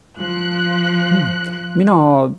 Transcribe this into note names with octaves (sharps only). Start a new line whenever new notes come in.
F3 F#6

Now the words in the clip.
Mina